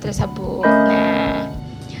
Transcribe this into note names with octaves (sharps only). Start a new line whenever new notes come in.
A3 C#4 A#4 D#5 B5 G6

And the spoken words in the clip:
tersebut. Nah,